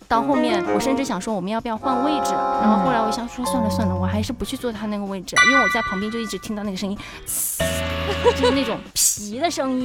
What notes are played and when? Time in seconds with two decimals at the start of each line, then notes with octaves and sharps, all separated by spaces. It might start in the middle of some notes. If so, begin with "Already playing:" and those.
0.13 C#3
0.34 D#4
0.49 F4
0.66 G#2
0.79 A#3
1.82 G3 C4 C#4 F4
3.44 F#2 C#5 A5 C6
5.36 D6 F#6 B6
7.60 E2 F#3 C#4 D4 E5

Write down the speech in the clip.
到后面我甚至想说我们要不要换位置？然后后来我想说算了算了，我还是不去坐他。那个位置，因为我在旁边就一直听到那个声音，就是那种皮的声音。